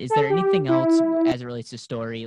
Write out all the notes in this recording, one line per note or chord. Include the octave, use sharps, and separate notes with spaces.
A4
G4
E4